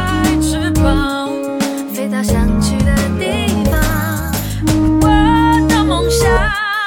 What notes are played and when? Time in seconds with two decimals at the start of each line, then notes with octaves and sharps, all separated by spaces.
0.09 D#4
1.00 C#4
1.89 G#3
3.26 A#3
3.48 G#3
4.62 D#4
5.87 C#5
5.97 A#4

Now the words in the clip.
翅膀。飞到想去的地方，我的梦想，